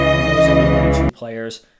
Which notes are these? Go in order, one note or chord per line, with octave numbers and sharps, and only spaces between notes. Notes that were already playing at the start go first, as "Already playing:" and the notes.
Already playing: C#2 C#3 E3 D#5
C#2 C#3 E3